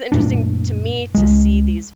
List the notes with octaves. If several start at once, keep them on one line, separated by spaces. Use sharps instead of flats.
F#2 A#2 A3 D4
C#2 G#3